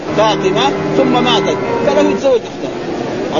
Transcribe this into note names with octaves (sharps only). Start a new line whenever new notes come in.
D#2
G3
D3
D#2
D#2
G3
B2
A#3
G3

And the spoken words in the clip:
فاطمة ثم ماتت فله يتزوج أختها.